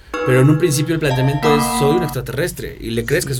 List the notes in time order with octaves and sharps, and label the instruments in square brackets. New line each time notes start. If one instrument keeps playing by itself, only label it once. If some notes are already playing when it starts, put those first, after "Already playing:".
[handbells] D#4 B4 C#6 F6
D#5 F5 A5
A#3 A#4 F#5 B5 D6 D#6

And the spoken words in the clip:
Pero en un principio el planteamiento es, soy un extraterrestre, y le crees que es